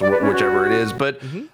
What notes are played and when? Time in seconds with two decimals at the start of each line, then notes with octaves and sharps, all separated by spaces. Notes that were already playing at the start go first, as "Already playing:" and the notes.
0.01 D5
0.11 B4
0.21 C#4
0.32 F#4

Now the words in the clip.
or whichever it is. But mm-hmm.